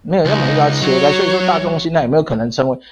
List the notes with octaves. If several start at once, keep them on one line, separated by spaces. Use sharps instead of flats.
C#2 D#4
F#3 C#5